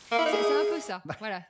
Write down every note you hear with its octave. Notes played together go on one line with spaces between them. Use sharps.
A#3
E4
D#4
G#4